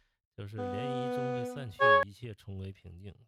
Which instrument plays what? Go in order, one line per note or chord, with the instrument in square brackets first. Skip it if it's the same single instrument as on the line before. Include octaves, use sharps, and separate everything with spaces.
[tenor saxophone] B3
[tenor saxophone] G#4 [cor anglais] C#5